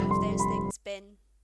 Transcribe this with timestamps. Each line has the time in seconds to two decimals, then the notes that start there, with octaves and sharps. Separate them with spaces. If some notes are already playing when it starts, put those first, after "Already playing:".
Already playing: G1 F2 C3 G3 B5
0.11 C6
0.40 B5